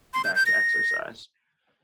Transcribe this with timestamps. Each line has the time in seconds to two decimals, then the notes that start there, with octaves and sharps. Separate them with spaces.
0.14 C6
0.24 G6
0.35 G6
0.46 A#6